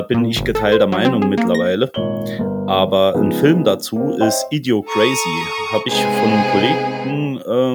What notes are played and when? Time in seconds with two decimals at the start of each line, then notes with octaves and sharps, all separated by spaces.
0.14 A#2
0.37 G1
0.55 A4
0.72 C5
0.92 F#3
1.05 C4
1.22 G#4
1.38 A#3
1.55 A#6
1.94 G#1 A#2 C#5 F#7 G7
2.39 G1 A#4
3.14 C#3 F3 G#3 B3 D#4
3.96 A#3 C4
4.21 C5 C#5 D#5 E5 G5 C6
4.88 A4 A#5 C#6 D#6
5.88 C3 G#3 B3 C4 D#4 G#4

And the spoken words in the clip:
bin ich geteilter Meinung mittlerweile. Aber ein Film dazu ist Idio Crazy. Habe ich von einem Kollegen äh,